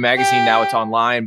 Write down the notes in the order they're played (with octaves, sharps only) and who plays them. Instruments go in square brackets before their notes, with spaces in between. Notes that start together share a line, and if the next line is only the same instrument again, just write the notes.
[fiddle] G4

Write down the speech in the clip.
magazine. Now it's online,